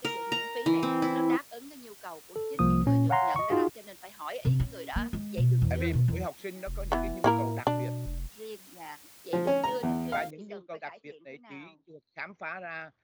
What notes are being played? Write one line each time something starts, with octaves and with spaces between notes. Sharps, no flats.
A#4
A#5
E3
C4
E4
A4
C2 F3 A#3 D#6
A#2 C#4
C#5 F5 F#5 G#5 A#5 C6
D#5 C#6
D#4 F4 F#4 G#4
C3
C#4
A#3
G#3
B2
E2
B2
E2
F1
E3 B3
A2 A#3 E4 A#4
B2 D4
F1
F3
C#4
A#5
E2
F5